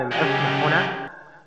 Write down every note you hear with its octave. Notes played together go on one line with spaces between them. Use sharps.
F#2 C#3 G#3 G4